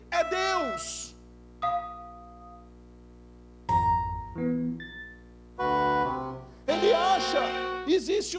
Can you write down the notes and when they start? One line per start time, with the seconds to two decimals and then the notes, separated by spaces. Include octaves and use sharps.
0.14 E5
1.62 F5 D#6
3.69 G#1 F2 A#5
4.35 E3 B3
4.80 A6
5.59 D2 F#4 B4
6.04 C3
6.69 G#3 C4 A4
7.17 A#3 F#4